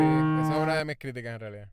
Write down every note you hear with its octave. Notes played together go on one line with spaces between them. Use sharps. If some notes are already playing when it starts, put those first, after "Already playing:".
Already playing: D#3